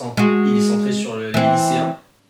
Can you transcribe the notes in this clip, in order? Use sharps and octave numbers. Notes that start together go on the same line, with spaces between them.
G#3 F#4
E3 C4